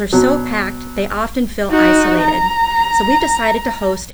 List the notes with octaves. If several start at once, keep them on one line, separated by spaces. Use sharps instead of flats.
B2 F#3
D#4 F#4
A#5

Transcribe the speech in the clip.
are so packed, they often feel isolated. So we've decided to host